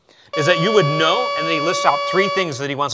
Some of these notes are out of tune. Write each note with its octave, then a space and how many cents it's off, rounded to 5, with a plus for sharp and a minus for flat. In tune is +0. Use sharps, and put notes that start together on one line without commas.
C#5 +40